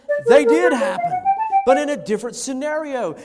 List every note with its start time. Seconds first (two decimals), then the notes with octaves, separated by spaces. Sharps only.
0.09 D5
0.26 A#4
0.45 A#4
0.62 B4
0.80 C#5
0.97 F5
1.11 F#5
1.25 G5
1.38 A5
1.51 G5
1.68 F#5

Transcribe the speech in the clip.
they did happen but in a different scenario.